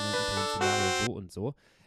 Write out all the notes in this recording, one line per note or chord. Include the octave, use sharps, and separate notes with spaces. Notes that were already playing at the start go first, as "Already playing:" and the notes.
Already playing: D4
B4
A4
C4 F#4
F#4